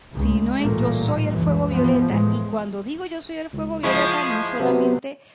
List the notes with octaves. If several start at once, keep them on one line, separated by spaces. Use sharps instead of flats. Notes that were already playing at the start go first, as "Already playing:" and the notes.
C#2
A1 A#2 G3 A3 A#3
C#2 F#2 E3
G2 E3 F3 B3
A2 E3 G#3
C#2
F3 G#3 E4 C#6
C3 F#3 B3